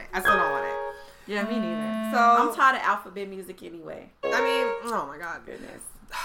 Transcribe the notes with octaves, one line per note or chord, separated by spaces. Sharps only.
F#4
G#4 A#4 C#5 D#6 G6 G#6
A3
C#2 C#5
A#4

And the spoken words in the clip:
it. I still don't want it. Yeah, me neither. So I'm tired of alphabet music anyway. I mean, oh my god, Goodness.